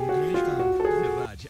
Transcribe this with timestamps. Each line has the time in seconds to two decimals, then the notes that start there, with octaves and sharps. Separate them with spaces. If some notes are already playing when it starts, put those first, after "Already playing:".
Already playing: G4 G#4
0.09 F#4
0.34 F4
0.59 F#4
0.80 A4
0.85 G#4